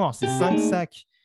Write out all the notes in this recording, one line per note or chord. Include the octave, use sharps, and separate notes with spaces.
C3 G4
E4 F#4 G4 A#4 C#5 A5
A3 A#3 D4 D#4 G#4